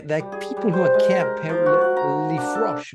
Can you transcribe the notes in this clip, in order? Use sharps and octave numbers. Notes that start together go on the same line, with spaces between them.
G3
G#4
G3
C5
G#3
A#4
F3
F#4
F#4
A#5
D4
A4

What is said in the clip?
they're people who are care lifrosh